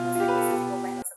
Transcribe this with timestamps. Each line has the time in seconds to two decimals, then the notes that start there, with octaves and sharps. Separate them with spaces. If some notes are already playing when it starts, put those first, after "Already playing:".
Already playing: B2 F4
0.15 F4
0.20 G4
0.28 B4
0.35 A4
0.51 B2 G4